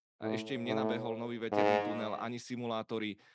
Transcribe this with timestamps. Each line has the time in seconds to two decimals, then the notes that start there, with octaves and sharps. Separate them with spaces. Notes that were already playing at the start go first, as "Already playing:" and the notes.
0.23 A2
0.66 A2
1.52 G#2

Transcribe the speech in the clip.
ešte im nenabehol nový veterný tunel, ani simulátory.